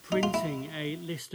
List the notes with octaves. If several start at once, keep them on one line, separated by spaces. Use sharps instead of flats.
D#4
F4
E4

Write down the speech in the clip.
printing a list